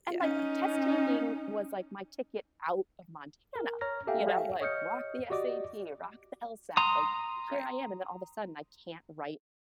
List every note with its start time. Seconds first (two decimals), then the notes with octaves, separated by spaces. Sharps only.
0.20 C#4 D#4
3.56 A#4
3.81 C#5 A#5 F6 A#6
4.07 G4 A4 E5 F5 G5 G#5
4.61 C#5 D#5 D#6 F6 G6 C#7
5.30 F#4 G4 D5 D#5 D6
6.77 A#5 C6 D#6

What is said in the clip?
And Yeah. like test taking was like my ticket out of Montana. You know, Right. like rock the SAT, rock the LSAT. Like here Right. I am, and then all of a sudden I can't write